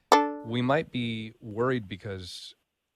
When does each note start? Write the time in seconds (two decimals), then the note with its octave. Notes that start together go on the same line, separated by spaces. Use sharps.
0.12 D4 A4